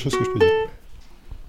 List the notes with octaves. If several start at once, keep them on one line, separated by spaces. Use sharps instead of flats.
F#4
A4